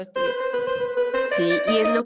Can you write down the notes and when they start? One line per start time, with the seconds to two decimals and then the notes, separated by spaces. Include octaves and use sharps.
0.16 C5
0.27 B4
0.40 C5
0.53 B4
0.67 C5
0.80 B4
0.97 B4
1.14 C5
1.32 D5
1.50 D5
1.68 D#5
1.85 D#5